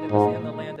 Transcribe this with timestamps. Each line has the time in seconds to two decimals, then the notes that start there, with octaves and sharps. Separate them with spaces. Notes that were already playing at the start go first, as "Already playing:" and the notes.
Already playing: A#2 G#3 D#4
0.11 G#2